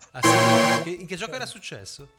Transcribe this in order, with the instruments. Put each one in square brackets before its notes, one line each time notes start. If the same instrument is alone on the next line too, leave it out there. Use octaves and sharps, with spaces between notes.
[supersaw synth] A#2 E3 C#5 G5 C6